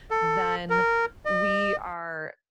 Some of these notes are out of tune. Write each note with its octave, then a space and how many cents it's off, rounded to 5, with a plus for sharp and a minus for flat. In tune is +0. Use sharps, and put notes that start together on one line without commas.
A4 +15
A#4 -15
D#5 -45